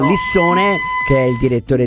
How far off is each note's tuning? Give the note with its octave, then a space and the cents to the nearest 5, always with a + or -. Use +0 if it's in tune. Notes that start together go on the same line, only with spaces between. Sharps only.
B5 +35